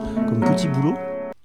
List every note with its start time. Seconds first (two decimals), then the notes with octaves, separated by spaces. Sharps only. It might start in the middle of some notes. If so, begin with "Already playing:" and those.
Already playing: C#3 A3
0.17 A3
0.42 F#3